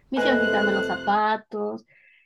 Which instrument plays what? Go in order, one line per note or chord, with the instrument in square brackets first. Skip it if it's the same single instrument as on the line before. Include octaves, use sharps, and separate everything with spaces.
[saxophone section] F2 C3 C5 [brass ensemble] A3 [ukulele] B4 D#5 G#5 [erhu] F#6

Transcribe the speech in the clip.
me hicieron quitarme los zapatos.